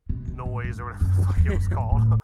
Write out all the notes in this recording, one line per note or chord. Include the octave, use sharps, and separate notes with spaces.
B2
B2
A2
G2
F#2
E2
F#2
A2
A2